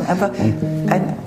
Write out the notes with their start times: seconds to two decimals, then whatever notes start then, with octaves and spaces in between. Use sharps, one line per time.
0.16 B2
0.39 D#3
0.62 D#3
0.84 G#3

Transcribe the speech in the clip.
Oh, einfach ein,